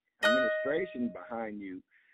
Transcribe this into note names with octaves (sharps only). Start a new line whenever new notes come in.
D#5 D#6 F#6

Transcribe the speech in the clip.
administration behind you,